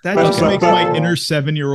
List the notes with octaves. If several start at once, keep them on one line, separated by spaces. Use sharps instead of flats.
A#2 G3 G4
A#2 F3 A4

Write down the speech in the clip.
that but, just but, makes but, my inner seven year